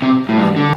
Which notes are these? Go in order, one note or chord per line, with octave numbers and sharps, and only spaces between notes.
C3
A2
G2
D3